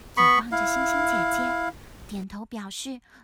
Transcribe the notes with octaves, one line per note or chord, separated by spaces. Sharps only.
B3 B5 C#6
E4 F5